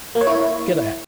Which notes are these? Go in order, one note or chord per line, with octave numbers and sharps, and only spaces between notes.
A#3
C#5
E4